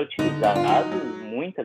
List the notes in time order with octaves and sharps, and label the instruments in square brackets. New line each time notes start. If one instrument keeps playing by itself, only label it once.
[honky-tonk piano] D3 [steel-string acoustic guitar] D#4
[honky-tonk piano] D3 [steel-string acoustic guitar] D4
[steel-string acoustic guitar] F4
[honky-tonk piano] F#3 [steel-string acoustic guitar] D#4
[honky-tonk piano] F#3